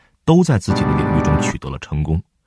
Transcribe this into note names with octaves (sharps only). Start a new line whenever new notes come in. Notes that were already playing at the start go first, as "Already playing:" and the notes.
G#2 B2 G3 D4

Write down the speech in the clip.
都在自己的领域中取得了成功，